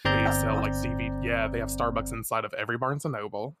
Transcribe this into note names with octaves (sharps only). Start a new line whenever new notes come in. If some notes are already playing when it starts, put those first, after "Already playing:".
G1 C4 D5 A#5 G6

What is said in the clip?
They Oh, sell like what? DVD. Yeah, they have Starbucks inside of every Barnes and Noble.